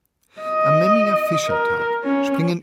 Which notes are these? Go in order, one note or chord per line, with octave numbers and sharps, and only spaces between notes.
D#5
A#4
C#4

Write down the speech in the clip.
Am Memminger Fischertag springen